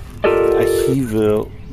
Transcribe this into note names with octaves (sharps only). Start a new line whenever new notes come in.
F4 G4 A4 A#4 D5 D#5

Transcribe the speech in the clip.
Archive,